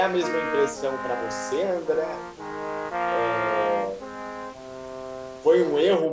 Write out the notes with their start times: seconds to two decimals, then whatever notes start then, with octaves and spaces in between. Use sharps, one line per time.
0.21 A#3 D#4
0.75 G#3 C4
1.83 F3 A#3
2.38 D#3 G#3
2.91 F3 A#3
3.99 G#3 C4
4.53 C3
5.61 C3